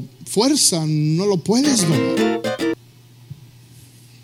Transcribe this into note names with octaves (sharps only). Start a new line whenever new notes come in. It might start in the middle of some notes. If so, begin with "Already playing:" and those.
F#2 B2 D3 G#3
F3 G#3
C4 E4 G4 A4 A#4 C5
A3 F#4 A4 A#4 F5
C5 D5 D#5 F#5
D#3 E4 A#4 D5